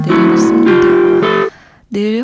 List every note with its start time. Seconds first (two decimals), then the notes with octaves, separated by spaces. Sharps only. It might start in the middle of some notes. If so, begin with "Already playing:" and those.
Already playing: D#3
0.09 A3 E4 F#4
0.29 F#3
0.47 G#2
0.66 C#3 F4 G4
0.84 F#2
1.04 F#2
1.22 F3 G4 A4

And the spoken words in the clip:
내려놓습니다. 늘